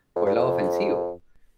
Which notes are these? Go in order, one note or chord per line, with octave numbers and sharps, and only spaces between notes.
F2
G2
F2